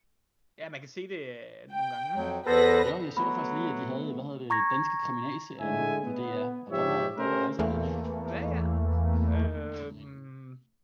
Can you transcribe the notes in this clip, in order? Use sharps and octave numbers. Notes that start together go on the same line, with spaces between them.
G5
F2 F#3
E2 B3 A4 B4 C5 A#6
F#3 A3 B3 B5
A#5 C#6 G#6 A#6
A2 D3 G#3 E5 G#5
B3
G#2 F3 G4 C#5 E5
A3 C#4 G4 A#4 C5
E2 E3 A3 A#3